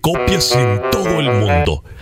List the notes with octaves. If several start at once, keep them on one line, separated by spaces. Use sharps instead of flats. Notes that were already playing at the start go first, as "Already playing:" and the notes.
C3
B2
B2
C3
A2
B2
D3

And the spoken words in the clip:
copias en todo el mundo,